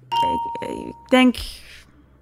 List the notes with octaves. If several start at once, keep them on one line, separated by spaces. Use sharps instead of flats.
A#5 G7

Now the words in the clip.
Ik, ik denk,